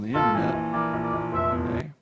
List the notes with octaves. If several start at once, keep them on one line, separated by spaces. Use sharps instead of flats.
A#1 F4 A4
E3
A#1
E3 A#4 D5
A#1
A#4 D5
A#1
F1 C5 E5
E2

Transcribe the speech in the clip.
the internet. Okay?